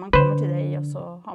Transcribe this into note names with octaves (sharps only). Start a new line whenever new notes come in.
D3 B4 C5